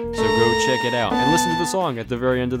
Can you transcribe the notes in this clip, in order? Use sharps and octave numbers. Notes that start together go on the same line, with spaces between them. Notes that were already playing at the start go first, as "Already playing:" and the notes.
Already playing: A#3
A3 A#5
B3 A5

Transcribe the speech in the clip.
So go check it out and listen to the song at the very end of